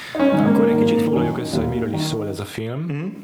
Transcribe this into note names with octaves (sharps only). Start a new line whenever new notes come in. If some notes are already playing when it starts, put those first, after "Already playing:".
D#4
C#4
G#2 D#3
A#3
G#1
F#2 D#3
D#2
D#3